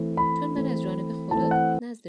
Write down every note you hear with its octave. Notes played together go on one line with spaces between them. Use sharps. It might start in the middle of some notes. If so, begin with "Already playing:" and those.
Already playing: E3 A3 C4
B5
E3 A3 C4
E3 A3 C4 A5
F#5